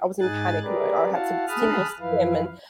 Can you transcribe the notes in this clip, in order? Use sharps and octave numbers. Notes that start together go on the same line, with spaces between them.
G#2 D#4 G#4 G#5 F#6 A6
C#4 G4 G#4 A#4 B4 D5
E4 F#4 F5 F#5 A5
G#4 A5 B5 D#6 F6 F#6
F#2 E3 F3 E4 B4 F5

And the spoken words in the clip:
I was in panic mode. I had to single yeah. swim and